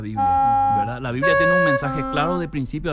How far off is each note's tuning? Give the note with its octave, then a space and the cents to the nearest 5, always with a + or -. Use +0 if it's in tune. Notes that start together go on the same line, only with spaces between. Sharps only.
C#4 -40
C#5 +0
C4 +20